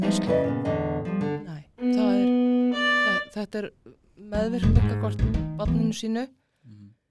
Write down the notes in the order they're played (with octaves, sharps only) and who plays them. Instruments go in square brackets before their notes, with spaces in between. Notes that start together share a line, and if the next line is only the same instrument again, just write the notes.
[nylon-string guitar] F3 G3 G#3 B3 D#4 E4
F2 C#3 E4 B4 D5 D#5
A#2 C#3 B3
E2 A2 D3 D#5
F3 G3
D3
[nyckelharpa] B3
D5
[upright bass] F#3
E1 A2
G#2
A#1 A2
D#3
E3 B3